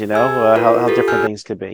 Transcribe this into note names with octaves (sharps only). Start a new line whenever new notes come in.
G#4 G#5 E6 G#6
E4 F4 A#4 B4
F4 G4 A4
G#5 E6 F6 G6